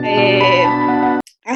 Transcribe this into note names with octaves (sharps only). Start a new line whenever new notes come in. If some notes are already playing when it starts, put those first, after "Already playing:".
Already playing: B2 D4 A5
B2
B3 B5
D4 A5
B3 F#5
F#5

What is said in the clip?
uh, I